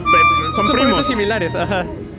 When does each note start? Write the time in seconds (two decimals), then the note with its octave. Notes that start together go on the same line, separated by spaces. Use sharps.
0.05 D6
0.42 D#6
0.53 D6
0.66 D#6
1.15 A#5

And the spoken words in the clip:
pe- pe- son, Son primos. proyectos similares, ajá.